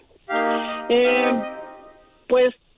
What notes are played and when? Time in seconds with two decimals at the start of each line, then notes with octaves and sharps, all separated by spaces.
0.29 A#3 D#4 G4 F5
0.67 D#5
1.04 C4 D#4 G4 F5
1.24 D#5
1.42 D#5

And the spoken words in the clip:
Eh, pues